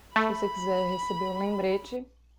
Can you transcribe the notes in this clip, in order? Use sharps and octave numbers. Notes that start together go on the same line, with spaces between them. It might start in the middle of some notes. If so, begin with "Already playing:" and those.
A3 B5